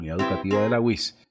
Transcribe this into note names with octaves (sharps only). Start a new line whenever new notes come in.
C4 E4 G4 B4
C4 G#4 A#4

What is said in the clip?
educativa de la UIS.